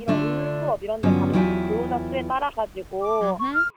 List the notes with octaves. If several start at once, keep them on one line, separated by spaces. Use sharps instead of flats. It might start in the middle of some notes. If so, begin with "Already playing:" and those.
D3 A3 D4 F4
G2 D3 F#3 B3 C#4 F4
E2 F#3 E4 F4 G5 G#5
D6
C#6
F6